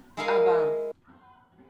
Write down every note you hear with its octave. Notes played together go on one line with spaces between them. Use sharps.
G#3 E4 G#4 A#4 F5 G#5